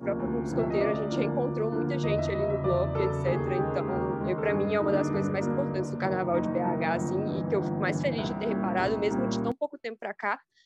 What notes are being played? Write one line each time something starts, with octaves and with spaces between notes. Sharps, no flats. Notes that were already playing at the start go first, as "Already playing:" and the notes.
Already playing: D2 C3 F3 A#3 C#4
D2
C3 F3 A#3 C#4
E5
D#5
D2 D5
D3 F3 A#3
D2
D3 F3 A#3
E2 D#5
E5
C#3 F#3 D#5
E5
E2 D5
C#3 F#3 A4
D#2 G#4
G4
D#3 G#3 C#4
D#2 A#4
D#3 G#3 C#4
A4
G2 G#4
D3 F#3 A#3 D#4
D4
G2 D4
D3 F#3 A#3
F#1
F#2 D#3
F#1 D#4
F#2 D#3
G1
G2 E3
G1
G2 E3
C2 E4
A#2 G3 A#3 C#4
C2
A#2 G3 A#3 C#4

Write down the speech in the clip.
próprio grupo escoteiro. A gente reencontrou muita gente ali no bloco e etc. Então, para mim, é uma das coisas mais importantes do carnaval de BH, assim, e que eu fico mais feliz de ter reparado, mesmo de tão pouco tempo para cá,